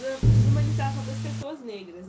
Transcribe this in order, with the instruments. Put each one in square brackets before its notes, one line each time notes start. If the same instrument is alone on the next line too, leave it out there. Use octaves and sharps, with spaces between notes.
[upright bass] A2